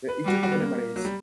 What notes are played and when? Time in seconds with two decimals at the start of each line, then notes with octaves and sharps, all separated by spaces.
0.09 B4
0.25 G3 F#4
0.35 G4
0.43 F#4
0.51 B3
0.60 A#3
0.96 F#3
1.05 G3